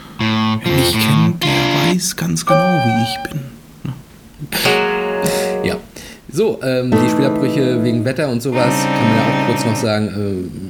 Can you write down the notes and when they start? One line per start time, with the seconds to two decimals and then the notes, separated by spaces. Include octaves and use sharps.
0.21 A2
0.66 F2 F3
0.94 A2
1.43 D4 F4
2.47 C#5 G5 D6
4.65 F#3 G#3 A#3
6.92 E3 A3 D#4 E5
8.53 C#3 G3 C4 D4 D#4